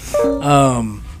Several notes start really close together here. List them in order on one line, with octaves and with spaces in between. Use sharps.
D5 A#4 C#4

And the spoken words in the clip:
Um,